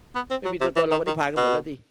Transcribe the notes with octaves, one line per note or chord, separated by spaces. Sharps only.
B3
C4
F#3
C3
E3
D#3
D#3
B2